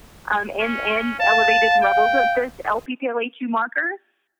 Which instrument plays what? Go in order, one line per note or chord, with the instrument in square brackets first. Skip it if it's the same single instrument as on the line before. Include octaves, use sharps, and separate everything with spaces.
[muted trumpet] C#4
[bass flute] F5 [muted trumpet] A5
[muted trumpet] G5